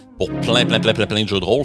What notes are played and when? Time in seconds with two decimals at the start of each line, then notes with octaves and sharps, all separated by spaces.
0.23 F#2 C#3 F3 D#4
0.60 E4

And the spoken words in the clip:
pour plein, plein, plein, plein, plein de jeux de rôle.